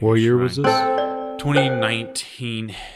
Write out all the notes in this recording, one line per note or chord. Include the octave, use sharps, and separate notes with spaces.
C4 A4 C5
D5
A#4 C5 G5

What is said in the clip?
What here What year was this? 2019,